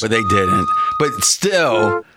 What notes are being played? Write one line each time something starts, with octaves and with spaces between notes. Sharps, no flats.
D#6
F4 A4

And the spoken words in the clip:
but they didn't. But still,